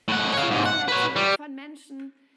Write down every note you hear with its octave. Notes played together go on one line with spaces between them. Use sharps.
A2 F#5
C#5 F5
G#2 C3
F#5
B4 C#5
G3